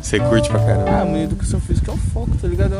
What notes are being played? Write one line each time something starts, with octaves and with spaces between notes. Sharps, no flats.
B2 D4
A2 D3
G3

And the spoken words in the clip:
Você curte pra caramba. Ah, mano, educação física é o foco, tá ligado?